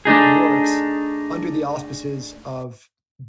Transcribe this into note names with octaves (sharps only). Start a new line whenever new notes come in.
A3 D4 D#4 G#4